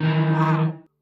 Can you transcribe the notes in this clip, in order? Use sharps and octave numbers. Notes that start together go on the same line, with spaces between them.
D#3 E3